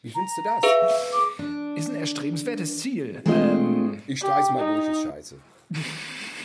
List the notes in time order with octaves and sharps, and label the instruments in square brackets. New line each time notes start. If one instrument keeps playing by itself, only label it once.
[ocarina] A#5
[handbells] G#4 B4 F5 [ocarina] E5
[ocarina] D6
[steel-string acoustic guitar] D4
G#3 A3 C4 D4 F4 D#5
[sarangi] G4
D#4